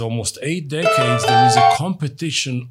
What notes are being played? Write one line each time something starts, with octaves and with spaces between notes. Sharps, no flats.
A4 E5
D5
A4 G5
F5 G5 C#6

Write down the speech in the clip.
almost eight decades, there is a competition